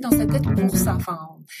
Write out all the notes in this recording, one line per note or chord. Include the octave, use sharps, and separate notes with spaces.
D#1 G#1 D4
D#1 D3
F2 A2 C#3
F#3 G3
D#1 B1 A#2 F#3
F2 A#2